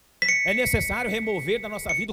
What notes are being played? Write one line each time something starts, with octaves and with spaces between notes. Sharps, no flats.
B6
C#7
C#7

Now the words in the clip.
É necessário remover da nossa vida